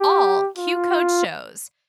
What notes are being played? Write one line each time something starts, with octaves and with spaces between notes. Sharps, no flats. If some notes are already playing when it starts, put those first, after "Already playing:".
Already playing: G4
F4